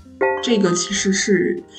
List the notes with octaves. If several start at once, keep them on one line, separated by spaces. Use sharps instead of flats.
G4 C5 F5 A5
C#6
D#6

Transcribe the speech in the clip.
这个其实是